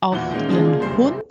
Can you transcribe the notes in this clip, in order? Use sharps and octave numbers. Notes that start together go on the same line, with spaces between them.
E2 A#2 E3 F#4 G7
D#3 G#3 A#3 C#4
C#3 F3 G#3 D4 F4 G#4
A#3
F#1 G3 C5 C7
C3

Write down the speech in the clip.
auf ihren Hund